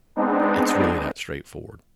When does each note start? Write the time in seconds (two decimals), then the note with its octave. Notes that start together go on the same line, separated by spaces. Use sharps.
0.16 G#3 B3 C4 D4 D#4